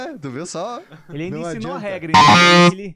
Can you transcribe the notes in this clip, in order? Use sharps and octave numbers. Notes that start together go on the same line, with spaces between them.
F#2
D3
G#2
F3